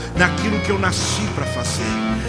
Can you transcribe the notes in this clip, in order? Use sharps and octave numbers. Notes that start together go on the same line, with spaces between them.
D3
C4
C#5
G#2
B1
A#2
D#5
D2
A2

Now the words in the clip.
naquilo que eu nasci para fazer.